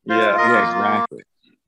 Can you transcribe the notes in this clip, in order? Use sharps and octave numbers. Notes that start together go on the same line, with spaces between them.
F4 C5
F4
A#4 D#5
A#3
A#3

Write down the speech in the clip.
Yeah. Yeah, exactly.